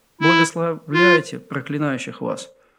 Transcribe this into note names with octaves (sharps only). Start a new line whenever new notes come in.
E4
F4